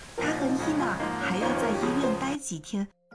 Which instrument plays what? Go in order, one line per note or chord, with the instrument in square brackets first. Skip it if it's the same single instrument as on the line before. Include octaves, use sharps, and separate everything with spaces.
[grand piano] C2 A#2 F3 C4 [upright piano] A#4
[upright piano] D#4
C#4
D#4
[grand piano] F2 C#3 G#3 [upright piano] F4
[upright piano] F4
[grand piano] G#2 F3 A#3 [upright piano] D#4
[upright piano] C#4
[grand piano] F2 D#3 A#3 C#4 F4 [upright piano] C5
[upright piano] C5
A#4
G4
[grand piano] C#2 C#3 F3 [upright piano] G#4
[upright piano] C5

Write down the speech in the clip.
他和伊娜还要在医院待几天。